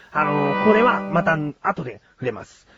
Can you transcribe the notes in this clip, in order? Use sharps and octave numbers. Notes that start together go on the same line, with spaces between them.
G3 D#4 G4 B4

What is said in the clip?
あのー、これはまた後で触れます。